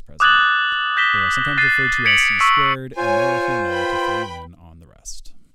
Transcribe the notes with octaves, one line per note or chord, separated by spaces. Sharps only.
D6 D#6 F#6 G#6 A6 F#7
G6 A#6 B6 E7 G7
F#6 G6 A6 C7 D#7
G#6 B6 C#7 D7 F7 F#7
C#6 E6 B6
F4 C5 C#5 G#5
B4 G5 B5